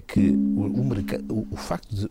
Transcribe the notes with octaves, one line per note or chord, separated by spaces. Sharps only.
G#3 A#3 C#4